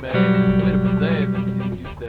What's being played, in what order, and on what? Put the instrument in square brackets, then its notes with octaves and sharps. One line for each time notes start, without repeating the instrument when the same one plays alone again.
[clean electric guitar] B1 F#3 G3